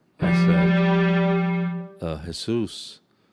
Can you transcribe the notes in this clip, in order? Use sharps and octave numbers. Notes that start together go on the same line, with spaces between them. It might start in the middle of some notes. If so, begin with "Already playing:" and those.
F3 G3